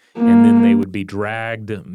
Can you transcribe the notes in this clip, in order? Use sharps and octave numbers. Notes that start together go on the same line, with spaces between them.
A#3